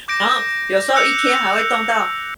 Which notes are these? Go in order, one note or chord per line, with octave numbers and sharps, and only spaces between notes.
D6 G6 A#6 D7
E6 F#6 G6 C#7 F7